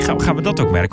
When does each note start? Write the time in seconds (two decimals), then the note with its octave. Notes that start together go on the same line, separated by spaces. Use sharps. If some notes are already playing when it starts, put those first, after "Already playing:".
Already playing: D3 F#3 G#4
0.11 F3
0.28 C3
0.45 D#3
0.62 B2 A4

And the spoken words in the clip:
Gaan, gaan, we dat ook merken?